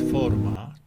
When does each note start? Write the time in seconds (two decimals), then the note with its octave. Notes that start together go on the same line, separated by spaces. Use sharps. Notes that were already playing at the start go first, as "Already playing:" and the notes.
Already playing: B2 D#3
0.13 G#2
0.21 F#2
0.28 G#2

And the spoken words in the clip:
forma